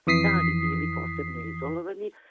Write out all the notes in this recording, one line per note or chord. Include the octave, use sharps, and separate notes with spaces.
F2 E3 D#6 B6 C7